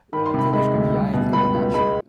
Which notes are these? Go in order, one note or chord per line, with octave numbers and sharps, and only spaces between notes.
D#3 B5
C6
C3 B5
G#3 B5
D2
G3
B2
C#2 B5
C#2
G#3 B5